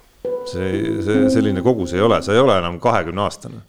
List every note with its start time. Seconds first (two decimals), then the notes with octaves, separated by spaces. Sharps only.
0.25 B4
0.73 E4
1.15 C4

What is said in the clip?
See, see selline kogus ei ole, sa ei ole enam kahekümne aastane.